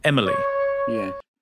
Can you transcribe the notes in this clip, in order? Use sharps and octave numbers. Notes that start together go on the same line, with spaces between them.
C#5